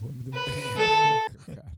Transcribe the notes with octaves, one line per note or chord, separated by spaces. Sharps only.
B4
A4